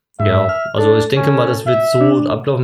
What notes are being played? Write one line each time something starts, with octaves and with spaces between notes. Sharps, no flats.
G#2 E5
F6
D4 A4
C#4
E5
D4